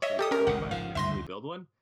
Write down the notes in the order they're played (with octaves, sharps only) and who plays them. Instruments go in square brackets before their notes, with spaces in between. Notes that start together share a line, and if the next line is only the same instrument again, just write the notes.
[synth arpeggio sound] C#5 D#5 E5
G4 A4 D#6
C#4 A#4
[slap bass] G#1 C#2 [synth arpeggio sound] F#5
[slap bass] G#2 F3 [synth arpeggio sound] F5
[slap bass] D2 G2 C#3 [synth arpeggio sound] E5 C6 A#6